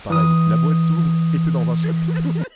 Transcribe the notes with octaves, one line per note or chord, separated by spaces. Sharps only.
E3 D#6